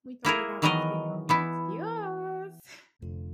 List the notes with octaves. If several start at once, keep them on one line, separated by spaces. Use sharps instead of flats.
A#3 E4 G#4 A#4
D#3 E3 F#3 B3 A#4 D#5
E3 B3 E4